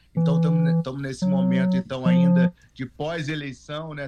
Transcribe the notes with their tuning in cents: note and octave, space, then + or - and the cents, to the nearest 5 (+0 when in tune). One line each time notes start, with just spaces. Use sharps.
E3 +10
F#3 -5
F3 +15